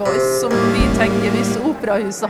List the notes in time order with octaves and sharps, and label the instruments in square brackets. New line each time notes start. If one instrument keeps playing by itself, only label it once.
[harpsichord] C3
[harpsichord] D#2 [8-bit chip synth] A2 G3 A#3
[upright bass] C#4